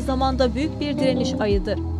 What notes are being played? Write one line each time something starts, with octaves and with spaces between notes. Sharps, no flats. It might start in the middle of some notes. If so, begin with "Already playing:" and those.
Already playing: A#2 F3
A#2 F3
A#2 G3 C4
D4
A2 F3 D4
C4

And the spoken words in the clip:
zamanda büyük bir direniş ayıdır.